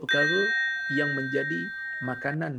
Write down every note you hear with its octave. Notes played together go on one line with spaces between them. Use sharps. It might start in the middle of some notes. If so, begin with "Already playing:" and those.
G6 A#6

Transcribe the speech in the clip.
perkara yang menjadi makanan